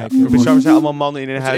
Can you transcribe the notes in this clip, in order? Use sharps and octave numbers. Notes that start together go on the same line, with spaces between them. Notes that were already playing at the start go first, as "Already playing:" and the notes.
C4
B3
C4
D#4